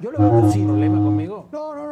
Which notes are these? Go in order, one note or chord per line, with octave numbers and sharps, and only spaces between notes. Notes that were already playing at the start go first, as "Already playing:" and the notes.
G#2
A#2
G#2
G#2